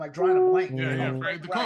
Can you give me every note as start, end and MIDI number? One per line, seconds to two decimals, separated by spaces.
0.20 0.62 66
0.70 1.21 48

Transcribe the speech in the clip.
like drawing a blank. Yeah, yeah, Frank, the Reich.